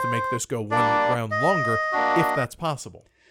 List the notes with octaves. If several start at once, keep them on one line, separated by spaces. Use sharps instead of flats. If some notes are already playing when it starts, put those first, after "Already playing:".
Already playing: C5
G3 A#3 D4 D5
D#5
A#3 D4 F#4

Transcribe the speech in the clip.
to make this go one round longer if that's possible.